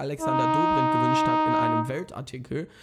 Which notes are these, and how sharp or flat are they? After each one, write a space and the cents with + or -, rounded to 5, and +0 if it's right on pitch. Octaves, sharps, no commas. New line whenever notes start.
D#4 +5